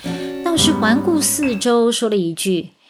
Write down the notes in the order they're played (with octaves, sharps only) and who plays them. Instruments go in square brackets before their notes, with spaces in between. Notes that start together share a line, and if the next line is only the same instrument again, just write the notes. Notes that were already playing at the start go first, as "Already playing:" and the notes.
[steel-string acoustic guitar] C#4 D4 F#4
[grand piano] G#2 G3 B3
E7